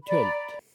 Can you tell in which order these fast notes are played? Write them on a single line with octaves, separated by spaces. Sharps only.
B5 D5 A#5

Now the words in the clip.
og tjöld.